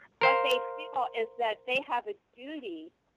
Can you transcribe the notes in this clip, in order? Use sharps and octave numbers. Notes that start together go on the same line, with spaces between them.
A#4 C5 F5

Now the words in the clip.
What they feel is that they have a duty